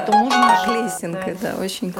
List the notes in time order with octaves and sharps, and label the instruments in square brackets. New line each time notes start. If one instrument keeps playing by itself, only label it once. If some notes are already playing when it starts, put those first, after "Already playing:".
Already playing: [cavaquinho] F#4
[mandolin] G#5
[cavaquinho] G#4 C#5 F#5 [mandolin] C#6
[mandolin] C#6
A#5
C#6